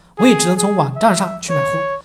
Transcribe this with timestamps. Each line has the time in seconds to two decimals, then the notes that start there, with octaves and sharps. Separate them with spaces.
0.18 G#4
0.57 G#4
0.96 E5
1.50 C#5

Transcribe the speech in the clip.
我也只能从网站上去买货。